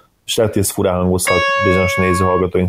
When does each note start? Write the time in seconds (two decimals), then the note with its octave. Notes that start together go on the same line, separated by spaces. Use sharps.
1.28 C#5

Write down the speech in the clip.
és lehet, hogy ez furán hangozhat bizonyos nézőhallgatóink